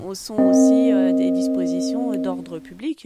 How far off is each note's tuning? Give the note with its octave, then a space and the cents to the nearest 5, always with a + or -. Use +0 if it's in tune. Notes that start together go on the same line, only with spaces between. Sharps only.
C4 +15 A#4 +0 D#5 +0